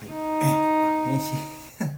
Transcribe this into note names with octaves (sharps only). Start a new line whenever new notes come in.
D#4